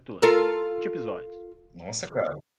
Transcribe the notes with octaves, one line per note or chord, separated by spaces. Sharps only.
F4 A4 A#4